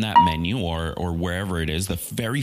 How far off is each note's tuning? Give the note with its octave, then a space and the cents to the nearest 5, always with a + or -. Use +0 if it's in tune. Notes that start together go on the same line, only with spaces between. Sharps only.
A#5 +35